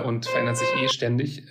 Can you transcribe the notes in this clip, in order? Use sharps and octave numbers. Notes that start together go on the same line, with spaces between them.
C5
C5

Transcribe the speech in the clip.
und verändert sich eh ständig.